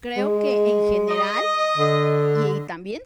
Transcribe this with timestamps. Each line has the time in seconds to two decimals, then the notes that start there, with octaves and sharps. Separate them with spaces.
0.17 G#3
1.09 D#5
1.78 D3